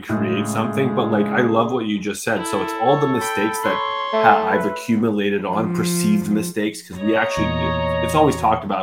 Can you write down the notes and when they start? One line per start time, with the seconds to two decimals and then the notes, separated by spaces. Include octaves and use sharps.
0.09 A2 C#3 G#3 G#4
2.36 E4 A4
2.86 C#5
3.21 G5 B5
3.63 C#5 C6
4.13 A3 E5
4.49 B4
5.50 F3
6.99 C#5 D#5 A#5
7.37 E2 A#2